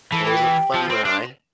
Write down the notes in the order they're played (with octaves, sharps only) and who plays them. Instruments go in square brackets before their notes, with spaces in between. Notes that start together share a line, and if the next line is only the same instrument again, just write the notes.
[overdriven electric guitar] E3 [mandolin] A4
[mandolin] G4
[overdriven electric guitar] F3 [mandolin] A4
[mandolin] A4
[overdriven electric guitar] C4 [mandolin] B4
[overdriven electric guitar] D4 [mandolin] C5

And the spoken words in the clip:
it was a fun ride.